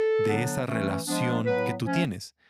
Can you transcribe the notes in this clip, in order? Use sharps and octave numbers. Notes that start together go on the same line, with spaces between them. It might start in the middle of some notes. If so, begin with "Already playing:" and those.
Already playing: A4
D3 F#3 B3 D4
E3 A3 C#4
F3 G#3 B3 D4
A2 F#3 B3 B4
F3 A3 C#4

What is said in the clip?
de esa relación que tú tienes.